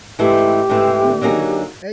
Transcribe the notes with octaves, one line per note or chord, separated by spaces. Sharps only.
G#2 E3 A3 C4 E4 G4
G#2 E3 A3 C4 E4
D3 F#3 A#3 D#4 G#4